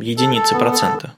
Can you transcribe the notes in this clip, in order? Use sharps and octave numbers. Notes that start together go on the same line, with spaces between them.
A4
A4
B3
A4